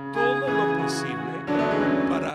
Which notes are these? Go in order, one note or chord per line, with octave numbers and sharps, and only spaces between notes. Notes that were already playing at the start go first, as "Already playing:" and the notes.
Already playing: C#3
G#4
C#3 E3 G#4
F#4
D3 F#3 D4
B3
F#3 A3
E3 G#3
F#3 A3 C#4